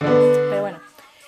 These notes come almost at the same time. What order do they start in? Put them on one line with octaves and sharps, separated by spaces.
D3 D4 B3